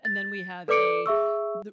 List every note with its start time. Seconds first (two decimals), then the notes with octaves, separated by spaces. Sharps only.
0.05 A6
0.68 A4 B4 D5 D6 C#7 D7
1.06 G#4 E5 C#6 E6